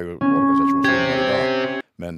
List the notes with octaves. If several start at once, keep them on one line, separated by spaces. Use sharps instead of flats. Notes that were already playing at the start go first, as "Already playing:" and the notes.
C#4
G4 C5 G#6